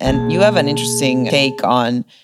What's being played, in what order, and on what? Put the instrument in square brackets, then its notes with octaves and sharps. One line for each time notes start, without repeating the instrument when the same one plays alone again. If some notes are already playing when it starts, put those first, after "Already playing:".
[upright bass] B2 A#3 [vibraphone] G#4 A5